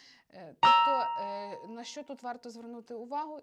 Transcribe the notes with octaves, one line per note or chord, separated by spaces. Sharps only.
A#5 E6